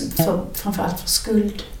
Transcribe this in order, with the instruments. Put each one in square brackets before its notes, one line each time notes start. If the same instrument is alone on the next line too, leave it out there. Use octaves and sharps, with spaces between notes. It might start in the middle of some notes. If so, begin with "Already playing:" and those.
[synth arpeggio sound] E3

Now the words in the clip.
för, framförallt för skuld